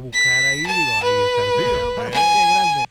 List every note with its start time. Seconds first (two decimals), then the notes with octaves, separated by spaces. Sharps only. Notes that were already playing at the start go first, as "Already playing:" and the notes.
0.14 B6
0.67 A5
1.04 B4
2.12 G#5